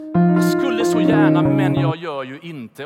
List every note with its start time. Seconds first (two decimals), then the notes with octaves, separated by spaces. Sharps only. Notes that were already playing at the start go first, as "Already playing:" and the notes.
Already playing: D#4
0.14 F3 F4
0.29 D#4
0.36 F4
0.59 F4
0.80 F3 F4
0.93 D#4
1.05 C#4
1.12 D#3 D#4
1.45 C#3
1.77 C#3